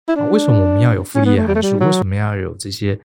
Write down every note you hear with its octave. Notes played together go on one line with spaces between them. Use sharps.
E4
D4
C#4
B3
A3
G3
A3
G3
F#3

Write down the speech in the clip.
啊，为什么我们要有傅立叶函数，为什么要有这些